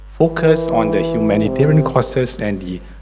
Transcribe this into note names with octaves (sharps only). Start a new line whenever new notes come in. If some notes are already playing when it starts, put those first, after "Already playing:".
E3
C3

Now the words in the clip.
focus on the humanitarian causes and the